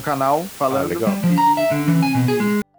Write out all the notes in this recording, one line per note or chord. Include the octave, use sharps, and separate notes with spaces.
G3
F3
A#5
E5
D3
E3
G#5
B2
G#4
G#3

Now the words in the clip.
canal falando. Ah, legal. E, e,